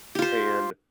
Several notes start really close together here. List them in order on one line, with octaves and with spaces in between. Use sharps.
G4 F4 C5